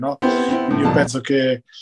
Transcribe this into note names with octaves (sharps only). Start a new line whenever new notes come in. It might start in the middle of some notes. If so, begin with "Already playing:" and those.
B3 C4 E4 G4 C5
B3 C4 E4
A2
C2 F2 A#2 A5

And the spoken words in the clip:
No? Quindi io penso che